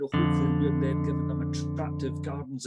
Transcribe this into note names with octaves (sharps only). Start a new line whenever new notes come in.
F2 D3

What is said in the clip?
know, hopefully we're then giving them attractive gardens